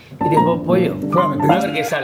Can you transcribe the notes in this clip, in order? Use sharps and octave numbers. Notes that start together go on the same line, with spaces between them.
A#1 A5
A#2 F3 A#5
A#1
A#2 F3
G1
G2 D3
D6
G1 C6
G2 D3
A5
A1 F5
D3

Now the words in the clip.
Y dije, "Voy- voy yo. Espérame, tenías, a ver qué sale.